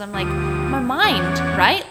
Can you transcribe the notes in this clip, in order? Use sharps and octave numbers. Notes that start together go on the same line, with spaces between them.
D2 F3 G3 D#6
E2 C#4 C#5 D5 F#5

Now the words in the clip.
I'm like, my mind, mm. right?